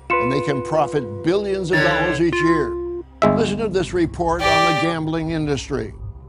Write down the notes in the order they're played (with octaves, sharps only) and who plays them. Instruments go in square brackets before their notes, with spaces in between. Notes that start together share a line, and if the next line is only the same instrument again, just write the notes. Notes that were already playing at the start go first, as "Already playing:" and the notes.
[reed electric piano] F4 B4 [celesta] C6 C#7 E7
[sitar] D3 D#3 [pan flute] C#5 [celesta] A6
[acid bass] F4
[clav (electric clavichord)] G1 G#3 E5
[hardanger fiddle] G4 D5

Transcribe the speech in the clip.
and they can profit billions of dollars each year. Listen to this report on the gambling industry.